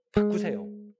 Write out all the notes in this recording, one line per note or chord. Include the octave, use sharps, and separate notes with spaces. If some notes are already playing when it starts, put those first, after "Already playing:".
G#3